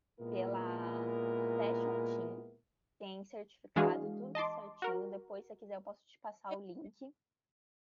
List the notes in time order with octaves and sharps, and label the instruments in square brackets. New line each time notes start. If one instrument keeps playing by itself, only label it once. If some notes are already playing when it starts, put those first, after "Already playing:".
[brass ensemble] A#2 G#3 B3 E4 A#4
[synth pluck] E3 G#3 D4 F#4 G#4 F5
D#5 A5 C6 D6
F#4 A#4